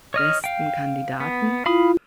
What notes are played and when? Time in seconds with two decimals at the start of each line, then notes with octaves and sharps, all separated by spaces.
0.14 C#5 D#5 F6
0.44 F5 G5
1.20 B3
1.66 E4 F4 F5 B5 D#6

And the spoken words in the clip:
besten Kandidaten